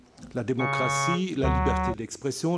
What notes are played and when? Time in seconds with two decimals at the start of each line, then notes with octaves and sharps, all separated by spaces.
0.59 C#3 C#6
1.43 D2 F#3